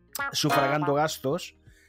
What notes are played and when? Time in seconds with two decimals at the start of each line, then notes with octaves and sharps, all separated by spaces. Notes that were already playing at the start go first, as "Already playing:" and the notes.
0.19 C#4
0.50 B3 D#4 G#4 C#5 F5
0.81 F3